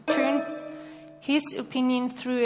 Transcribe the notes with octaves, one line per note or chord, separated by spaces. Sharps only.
D#4 D5 E5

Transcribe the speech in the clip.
turns his opinion through